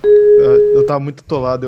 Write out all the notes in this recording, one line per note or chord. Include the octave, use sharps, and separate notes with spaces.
G#4